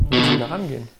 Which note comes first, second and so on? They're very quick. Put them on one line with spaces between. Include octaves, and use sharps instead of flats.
B2 E3 D3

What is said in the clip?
Willst du wieder rangehen?